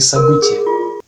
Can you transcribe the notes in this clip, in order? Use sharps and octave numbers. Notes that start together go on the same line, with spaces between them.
A#4
G#4
F4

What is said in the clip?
события.